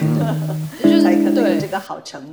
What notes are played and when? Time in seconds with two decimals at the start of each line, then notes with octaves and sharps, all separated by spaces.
0.01 D#3
0.84 G#3 D4 E4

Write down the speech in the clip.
嗯，就是 才可能有这个好成绩。